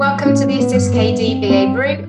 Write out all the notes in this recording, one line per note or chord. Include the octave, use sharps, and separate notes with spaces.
C#4
B3
B3
C4
C4